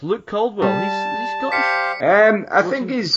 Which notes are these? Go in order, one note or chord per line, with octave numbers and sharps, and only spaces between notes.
G3 A5
G4 C5 F5 B6 C#7